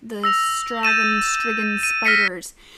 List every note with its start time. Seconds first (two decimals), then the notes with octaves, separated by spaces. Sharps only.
0.24 E6 A#6 F7
0.83 G6 A6 D#7 E7
1.83 D#7
2.05 F6 A#6 B6 C#7 D#7